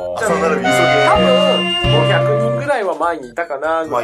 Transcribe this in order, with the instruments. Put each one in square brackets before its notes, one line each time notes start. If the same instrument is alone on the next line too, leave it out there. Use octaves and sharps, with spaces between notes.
[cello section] F#3 A#3 G4
[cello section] C3 F5 [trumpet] D#5 [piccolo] F#5
[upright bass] F#3 D4 [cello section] F4 [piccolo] F7
[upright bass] C3 G3 [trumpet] D5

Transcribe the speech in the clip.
朝並び急げー多 分、500人ぐらいは前にいたかな、ぐまあ。